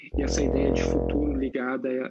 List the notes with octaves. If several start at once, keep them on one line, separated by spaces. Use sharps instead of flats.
F1 B1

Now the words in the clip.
e essa ideia de futuro ligada